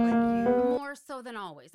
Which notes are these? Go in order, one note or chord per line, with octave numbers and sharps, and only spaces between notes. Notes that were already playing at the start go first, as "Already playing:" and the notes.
Already playing: A#3
A#3
B3